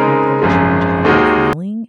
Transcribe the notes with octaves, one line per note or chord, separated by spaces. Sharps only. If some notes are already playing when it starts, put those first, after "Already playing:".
Already playing: C#3 G#3 C4 D#4 A#4
G#1 F#2 F3 G#3
D#2 D#3 G#3 D#4 F#4